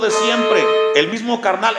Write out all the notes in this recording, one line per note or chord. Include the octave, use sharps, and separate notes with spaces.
A4 D#5 C6